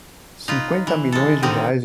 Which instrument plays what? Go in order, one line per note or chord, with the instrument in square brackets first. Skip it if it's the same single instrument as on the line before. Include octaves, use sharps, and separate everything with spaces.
[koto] D#4 F4 B4
E3
G#3 A4
D3 D#3 G3 C4 D#4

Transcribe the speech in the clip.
50 milhões de reais